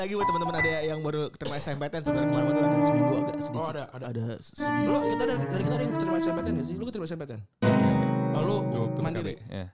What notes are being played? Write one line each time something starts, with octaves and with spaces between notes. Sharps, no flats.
B5
F#5
B6
D#3 D4
D4
A#4
C#3
D3
E4
E2
C3 D#3 F#3 G#3 B3